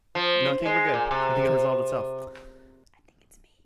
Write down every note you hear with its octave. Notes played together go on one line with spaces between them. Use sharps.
F3
G#3
A#2
C3